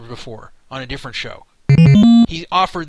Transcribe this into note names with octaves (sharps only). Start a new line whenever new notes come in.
C#3
E3
C#3
G#3
A#3